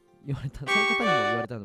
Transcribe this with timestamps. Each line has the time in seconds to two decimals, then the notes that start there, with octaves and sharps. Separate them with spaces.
0.66 G4 C#6
1.02 F#4 D5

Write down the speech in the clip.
言われたその方にも言われたの。